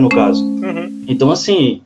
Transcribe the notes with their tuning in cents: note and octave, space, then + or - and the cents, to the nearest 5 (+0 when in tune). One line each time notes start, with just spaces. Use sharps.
A3 -40 C#4 +0 C5 +0